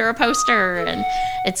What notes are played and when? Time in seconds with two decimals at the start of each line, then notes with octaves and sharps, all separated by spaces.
0.24 D#6
0.75 A4
0.90 F#5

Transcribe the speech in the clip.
or a poster," and it's